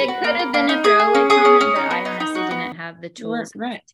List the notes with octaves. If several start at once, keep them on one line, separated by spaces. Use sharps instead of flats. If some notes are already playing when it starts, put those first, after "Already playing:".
Already playing: B5
F#4
A#3
A#3
A#3
D#4
G#4 D#6
G#4
C#4
G#4 D#6
C#4
C#4
D#4
B3
D#4
D#4
F#4
B3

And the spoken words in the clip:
It could have been a throwaway comment, but I honestly didn't have the tools right,